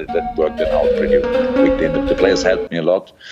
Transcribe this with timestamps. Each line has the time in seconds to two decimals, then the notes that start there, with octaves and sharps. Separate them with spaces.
0.02 B3
0.08 A#3 F#5
0.25 C4
0.42 A#3
0.58 D#5
0.64 A#3 C#5
0.70 C5
0.74 A3
0.82 B4
0.91 G#3 A#4
1.07 G#3 B4
1.24 A#3
1.32 C4 C5
1.40 B3
1.56 C#4 C5
1.69 C4
1.81 C4 C#5
1.94 C#4
2.06 C4 C5
2.18 C#4 A#4
2.31 C4
2.43 B3 A4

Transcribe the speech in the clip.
it, that worked then out pretty quickly. And the, the, players helped me a lot.